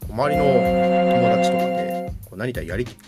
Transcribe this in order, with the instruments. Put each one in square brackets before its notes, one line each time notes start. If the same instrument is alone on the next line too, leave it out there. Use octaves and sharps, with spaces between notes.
[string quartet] F#3 C4 F5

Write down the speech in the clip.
周りの友達とかでこう何かやり